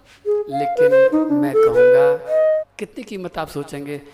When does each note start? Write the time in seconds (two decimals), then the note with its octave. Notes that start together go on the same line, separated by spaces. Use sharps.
0.26 G#4
0.51 F5
0.77 B4
0.90 C5
1.12 D#4
1.28 D4
1.53 A4
1.75 B4
2.27 D#5